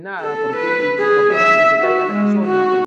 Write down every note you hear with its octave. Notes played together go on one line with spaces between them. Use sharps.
A4
B4
G#4
E5
F#4
G#3
F#4